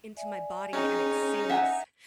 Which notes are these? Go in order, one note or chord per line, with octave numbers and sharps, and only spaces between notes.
D5 E5 G#5
C#4 D#4 G#4 G5 C#6
E5 F#5 G#5